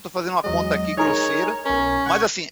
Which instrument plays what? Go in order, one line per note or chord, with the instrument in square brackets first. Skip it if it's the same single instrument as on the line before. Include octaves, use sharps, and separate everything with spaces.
[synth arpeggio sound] E2 F#3 G#3 [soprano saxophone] D#5
[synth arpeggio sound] D#4 G#4 A#4 [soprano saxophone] C#5
[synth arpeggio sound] B1 A#4 [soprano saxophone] C#4
[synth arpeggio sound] F#5 C#6 G#6